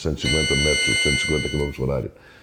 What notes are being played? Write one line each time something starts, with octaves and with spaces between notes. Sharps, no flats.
F#6 C7